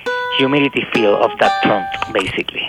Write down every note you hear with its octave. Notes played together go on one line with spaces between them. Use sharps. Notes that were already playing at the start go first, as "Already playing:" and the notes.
B4
G#4
D5 G5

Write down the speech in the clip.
humidity field of that front, basically.